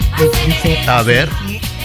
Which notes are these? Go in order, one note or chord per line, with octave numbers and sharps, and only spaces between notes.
A#4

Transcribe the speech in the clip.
pues, dice... A ver.